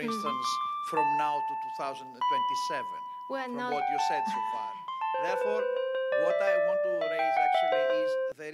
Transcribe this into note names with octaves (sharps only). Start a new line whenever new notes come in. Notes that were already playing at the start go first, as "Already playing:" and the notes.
D6
C6
D6
D6
A5
B5
F#5
G5
A5
A5
A5
B5
C6
A5
C5
B4
B4
C5
C5
C5
D5
E5
D5
E5
G5
F#5
E5
C5
C5